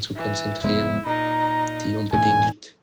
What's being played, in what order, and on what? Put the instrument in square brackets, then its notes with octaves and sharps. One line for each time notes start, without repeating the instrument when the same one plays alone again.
[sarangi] E3
[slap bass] F1 G#3 B3 [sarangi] E4
[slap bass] A#2 [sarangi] D#4 [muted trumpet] A#5
[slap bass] E1 A2 A3 [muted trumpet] G#5